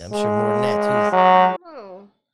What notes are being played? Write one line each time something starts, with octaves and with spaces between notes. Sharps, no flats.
G#3
F#3